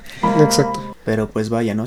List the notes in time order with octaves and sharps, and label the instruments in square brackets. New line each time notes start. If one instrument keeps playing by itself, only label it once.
[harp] C3 G#3 [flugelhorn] A#3 [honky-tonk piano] B5